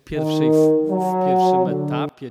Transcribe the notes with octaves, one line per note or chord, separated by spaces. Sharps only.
D#3
F#3
D3